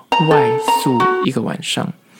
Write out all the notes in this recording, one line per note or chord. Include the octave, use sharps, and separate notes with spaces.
A#5
A4
A#5
F#4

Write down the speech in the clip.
外宿一个晚上。